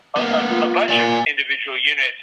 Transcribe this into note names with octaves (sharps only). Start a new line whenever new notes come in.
A#3 B3
F4
A#2 D5 G#5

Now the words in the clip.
a, a bunch of individual units.